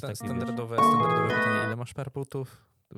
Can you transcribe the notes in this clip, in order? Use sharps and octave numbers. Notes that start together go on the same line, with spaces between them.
A#3
D3 A#3 C#6
B2 E3 G#4
A3 B3 B4 D#5